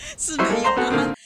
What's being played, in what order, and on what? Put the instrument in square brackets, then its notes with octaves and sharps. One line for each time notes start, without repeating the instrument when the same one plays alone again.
[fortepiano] F#3 G3 E4 C5 E5 C#6
G#3 A#3 A4
C5 A#5 C6
B3 C4 F#4 A4
A#2 D3 D#3 C4